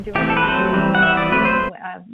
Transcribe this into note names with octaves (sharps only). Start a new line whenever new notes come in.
E3 A3 C4 G4
A4
B4
F#3 A3 C4 C5
E3 G3 C4
F#5
E3 B3 E5
D5
F#3 A3 C4 B4
C5